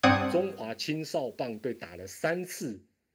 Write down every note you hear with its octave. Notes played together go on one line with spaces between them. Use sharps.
G2 C4 D5 F#5 D#6 G#6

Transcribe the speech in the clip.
中华青少棒队打了三次。